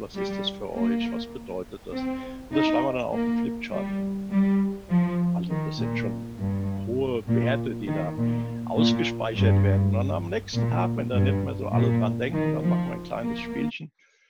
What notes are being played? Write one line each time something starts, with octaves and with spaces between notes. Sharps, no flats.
G3
A#3
C4
D#4
A#3
G3
G3
F3
D#3
A#2
G2
A#2
D#3
A#2
A#2
G2
A#2
G2
A#2
D#3
F3
A#3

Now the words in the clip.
Was ist das für euch? Was bedeutet das? Und das schreiben wir dann auf dem Flipchart. Und also das sind schon hohe Werte, die da ausgespeichert werden. Und am nächsten Tag, wenn da nicht mehr so alle dran denken, dann machen wir ein kleines Spielchen.